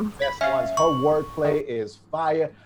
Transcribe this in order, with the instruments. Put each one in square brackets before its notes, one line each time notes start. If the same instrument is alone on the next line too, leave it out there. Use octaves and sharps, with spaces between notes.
[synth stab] B5
[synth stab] C#4 F5 [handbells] E5
[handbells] C#6
[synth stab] D#3